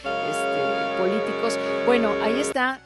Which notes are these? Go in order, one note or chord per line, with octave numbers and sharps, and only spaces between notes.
F#2 C#3 G#3 C#4 F5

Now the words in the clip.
este, políticos. Bueno, ahí está.